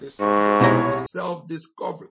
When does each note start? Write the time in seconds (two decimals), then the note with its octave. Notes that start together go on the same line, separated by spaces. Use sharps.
0.20 G#2 C#6
0.60 C2 B2 E4 C#5 A#5